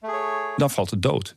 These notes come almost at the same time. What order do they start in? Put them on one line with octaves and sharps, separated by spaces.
A3 G#4 C#5